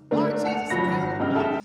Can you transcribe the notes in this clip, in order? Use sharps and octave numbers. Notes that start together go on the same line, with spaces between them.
D3 A3 D4 A#4
F#5 A5 C#7 F7
F#1 F3 F#3 B5 A#6
G#1
G2 C#3 D#4 G5 F6
G#4 A4 E5 G5 A5